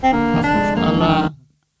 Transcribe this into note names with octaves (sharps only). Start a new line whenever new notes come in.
C4
D3 A#3
F1
D4
G#3
F2 A#3
D3 F3
D#3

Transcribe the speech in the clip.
αυτούς. Αλλά